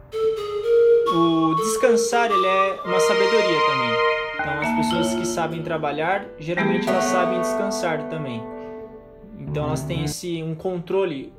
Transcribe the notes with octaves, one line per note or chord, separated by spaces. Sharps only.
A4
G#4
A#4
C#6
A4
A#4
G#4
D6
A#4 D#5 C6
D#2
A#3 E5 A5
E4 F4 C#5
G3 A3 B3 G4 G#4
A3 B3 C#5
D2
C3
D2
D3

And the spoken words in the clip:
O descansar, ele é uma sabedoria também. Então, as pessoas que sabem trabalhar, geralmente elas sabem descansar também. Então, elas têm esse um controle.